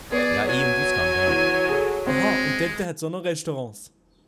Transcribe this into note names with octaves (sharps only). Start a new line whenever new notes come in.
B3 G#4 D5
F#3 G#5
E2 D#7
G#4 A4
G#3 C4